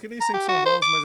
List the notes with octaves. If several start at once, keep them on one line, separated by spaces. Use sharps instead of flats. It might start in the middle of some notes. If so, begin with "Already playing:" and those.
A#5
G4
F#4
C5
D6